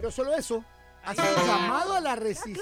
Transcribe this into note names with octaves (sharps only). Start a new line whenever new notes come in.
G3 E4
F3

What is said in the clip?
Pero solo eso. Ahí Hace un está llamado a la resistencia.